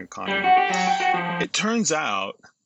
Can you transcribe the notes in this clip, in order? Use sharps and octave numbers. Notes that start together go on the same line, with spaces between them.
G3
F#4
G4
F#3
G5
F#4
F3
F3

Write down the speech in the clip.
economy. It turns out